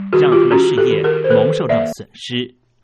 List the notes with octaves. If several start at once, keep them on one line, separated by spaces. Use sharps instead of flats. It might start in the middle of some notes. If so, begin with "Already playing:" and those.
Already playing: G3
D#3 F#4 G#4
F4 G4
C#4 F#4 G#4
G4 A4
D#3
G#4 A#4
C5
D#3 A4 B4
A#3 D5 E5